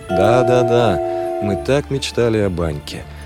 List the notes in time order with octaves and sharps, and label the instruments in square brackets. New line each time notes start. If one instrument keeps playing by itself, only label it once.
[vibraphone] F4 E5 F#5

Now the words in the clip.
Да-да-да, мы так мечтали о баньке–